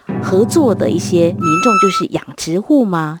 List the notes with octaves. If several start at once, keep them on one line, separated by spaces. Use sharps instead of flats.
G#2 B2 G3
E6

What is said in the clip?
合作的一些民众就是养殖户吗？